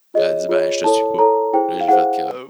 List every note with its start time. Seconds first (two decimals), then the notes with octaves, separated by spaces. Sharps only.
0.14 F4 G#4 C#5 D#5
0.49 F4 G#4 C#5
0.84 E4 A4 C#5 A5
1.19 E4 A4 C#5 A#5
1.53 E4 G#4 C5 G5
1.81 F5
1.88 E4 G#4 C5 F#5